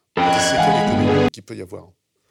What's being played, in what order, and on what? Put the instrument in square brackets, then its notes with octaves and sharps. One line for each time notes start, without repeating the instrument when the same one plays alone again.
[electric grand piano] F2 [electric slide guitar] A4 D#5 G5 [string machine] F#6 G#6
[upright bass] E3 [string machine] G#3 B5 [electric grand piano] F5 F#5 G#5
[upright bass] G1 [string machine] D3 B3 G#4